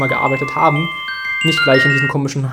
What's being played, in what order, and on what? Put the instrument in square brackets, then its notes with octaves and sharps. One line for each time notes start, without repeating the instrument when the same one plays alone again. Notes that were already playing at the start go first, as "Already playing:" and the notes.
Already playing: [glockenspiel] C7
C6
E7
D6
C7
G7
G7
G6
C7
F7
F6
A#6
E7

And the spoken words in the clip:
mal gearbeitet haben, nicht gleich in diesen komischen